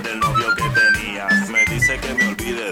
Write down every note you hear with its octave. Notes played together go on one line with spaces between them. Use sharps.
D6
E6
F6
C6
G6
A6
C7
B6
B6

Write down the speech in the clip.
del novio que tenías. Me dice que me olvide